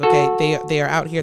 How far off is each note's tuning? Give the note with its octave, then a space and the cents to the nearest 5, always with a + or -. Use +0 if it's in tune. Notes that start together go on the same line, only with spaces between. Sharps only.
F#4 -20 A4 +0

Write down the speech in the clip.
Okay. They, they are out here.